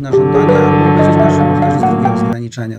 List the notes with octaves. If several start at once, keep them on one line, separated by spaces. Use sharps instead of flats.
G2 D3 F#3 G4
G#4
B4
A#4
D#5
E5
F5
F5
A2 F#3 A#3 F#5
G5